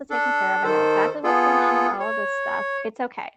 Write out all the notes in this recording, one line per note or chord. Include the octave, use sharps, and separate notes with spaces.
D4 A4
D#3 A4 C5
B3 F4 G#4 A4
C#5